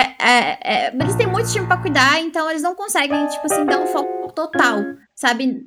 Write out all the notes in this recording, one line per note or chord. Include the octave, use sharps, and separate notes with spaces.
A#1
D5 D#5 G#5 A5
G4 D5 D#5 F5
F4 F#4 G#4 C5 F#5
C#4 F4 G#6